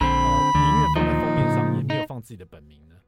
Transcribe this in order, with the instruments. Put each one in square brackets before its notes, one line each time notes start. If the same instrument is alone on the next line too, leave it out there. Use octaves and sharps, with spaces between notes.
[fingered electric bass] A#1 [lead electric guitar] D3 C4 [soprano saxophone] B5
[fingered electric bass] D2 D#3 [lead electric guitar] D3
[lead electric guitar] A#2 F3 [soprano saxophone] D#4
[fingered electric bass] A2 C#3
[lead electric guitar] D#4